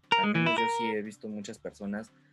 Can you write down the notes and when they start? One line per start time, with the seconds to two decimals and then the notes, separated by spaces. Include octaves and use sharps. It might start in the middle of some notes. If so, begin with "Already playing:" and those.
0.12 A#4
0.24 G#3
0.35 E3
0.46 E4
0.58 A#4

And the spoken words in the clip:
Al menos yo sí he visto muchas personas